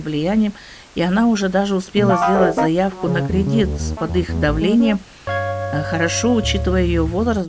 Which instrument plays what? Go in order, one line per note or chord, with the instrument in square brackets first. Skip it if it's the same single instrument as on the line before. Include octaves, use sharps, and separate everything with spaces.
[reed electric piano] B2 A3
F5 A5 C#6 D6
F5 G5 B5 D#6
G4 A4 C5 D5 E5 F#5
C4 A#4 D#5 F5 A#5
[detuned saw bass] F#3
C#3
E2
C#3
D2
D#2
A3
E2
E2
A1
G#3
C#4
[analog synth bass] G2 [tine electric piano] C#5 F5 G#6
[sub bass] D2 [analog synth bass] A2
[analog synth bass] E2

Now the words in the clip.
влиянием, и она уже даже успела сделать заявку на кредит под их давлением. А, хорошо, учитывая ее возраст,